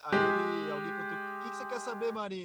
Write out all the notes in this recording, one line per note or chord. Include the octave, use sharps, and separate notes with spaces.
G#3 G4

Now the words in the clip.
Aí ele, alguém perguntou: o que, que você quer saber, Marinho?